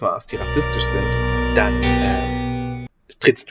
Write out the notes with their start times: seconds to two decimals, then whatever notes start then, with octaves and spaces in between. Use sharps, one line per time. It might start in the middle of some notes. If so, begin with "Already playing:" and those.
0.32 B1 B2 A#4 D5
1.83 B3 G4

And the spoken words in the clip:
machst, die rassistisch sind, dann äh, trittst